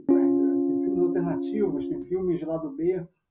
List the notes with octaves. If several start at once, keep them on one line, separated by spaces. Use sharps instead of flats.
C#4 F4